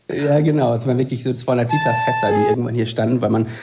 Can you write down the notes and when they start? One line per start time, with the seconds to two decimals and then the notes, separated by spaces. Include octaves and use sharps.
1.71 A5
2.28 G#4